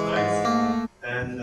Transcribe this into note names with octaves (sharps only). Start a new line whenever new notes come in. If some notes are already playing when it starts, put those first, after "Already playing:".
Already playing: E3 G#3
G#2
A3 A#3